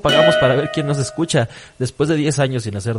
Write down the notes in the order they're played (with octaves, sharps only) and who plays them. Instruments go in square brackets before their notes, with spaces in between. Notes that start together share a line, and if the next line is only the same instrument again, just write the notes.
[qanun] D#5 E5 F#5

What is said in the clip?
pagamos para ver quién nos escucha. Después de 10 años sin hacer